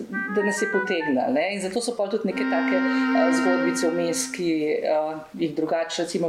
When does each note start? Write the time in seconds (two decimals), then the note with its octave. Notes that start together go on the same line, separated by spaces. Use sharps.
0.13 G4
0.28 G#4
0.40 A#5
0.57 G4
0.73 B4
0.85 F#5
1.01 A5
2.32 C4 A#4